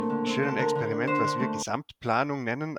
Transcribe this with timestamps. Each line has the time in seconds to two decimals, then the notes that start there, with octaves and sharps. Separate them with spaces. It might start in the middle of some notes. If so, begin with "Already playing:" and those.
Already playing: A#2 A3 C4 D4 A#4
0.10 D3
0.26 C4
0.43 D3
0.48 A4
0.59 D3 A#4
0.75 D3
0.91 D4
1.07 D3 C5
1.24 D3
1.40 A3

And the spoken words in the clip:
schönen Experiment, was wir Gesamtplanung nennen.